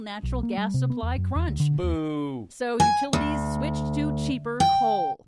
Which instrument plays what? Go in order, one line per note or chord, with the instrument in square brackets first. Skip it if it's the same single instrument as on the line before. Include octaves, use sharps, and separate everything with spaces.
[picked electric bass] B1
A#3
G3
C3
B3
E2
F#2
E2
D2
D3
D#2
[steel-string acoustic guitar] G#5
D2
G5